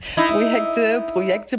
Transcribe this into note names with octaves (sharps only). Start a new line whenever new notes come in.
D#4 E4